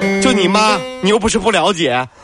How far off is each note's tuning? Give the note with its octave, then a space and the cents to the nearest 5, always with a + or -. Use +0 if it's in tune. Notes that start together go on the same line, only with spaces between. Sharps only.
G3 -5
C4 -35